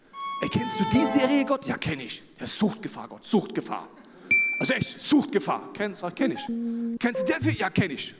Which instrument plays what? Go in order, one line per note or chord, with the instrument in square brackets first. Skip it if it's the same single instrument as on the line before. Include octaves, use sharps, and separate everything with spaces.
[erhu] C#6
A4
[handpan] A3 C4 E5
[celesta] D7
[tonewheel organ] E4
G#5
A#3
C5
A2